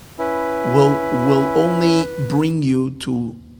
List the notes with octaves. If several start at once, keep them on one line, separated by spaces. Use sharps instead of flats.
C#4 E4 B4